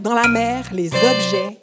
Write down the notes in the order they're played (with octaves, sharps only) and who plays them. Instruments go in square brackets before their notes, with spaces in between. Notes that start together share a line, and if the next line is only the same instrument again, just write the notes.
[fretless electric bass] B1 [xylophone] F6 D7 D#7
[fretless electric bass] C3 F#3 [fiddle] C5 D5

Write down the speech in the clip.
dans la mer les objets